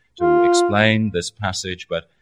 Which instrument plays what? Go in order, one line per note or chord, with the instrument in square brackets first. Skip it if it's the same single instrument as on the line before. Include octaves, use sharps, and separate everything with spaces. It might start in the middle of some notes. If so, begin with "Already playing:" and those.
[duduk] F4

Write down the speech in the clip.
to explain this passage, but